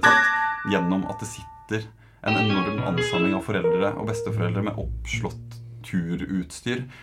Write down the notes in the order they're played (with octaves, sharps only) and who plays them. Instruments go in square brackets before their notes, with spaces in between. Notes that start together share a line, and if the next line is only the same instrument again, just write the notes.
[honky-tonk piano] A5 D6 F#6 G#6 A#6
[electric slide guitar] G4
C#4
B2
G#4
E4
[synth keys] A#4
A2
A#1
A#2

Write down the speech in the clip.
tatt gjennom at det sitter en enorm ansamling av foreldre og besteforeldre med oppslått turutstyr,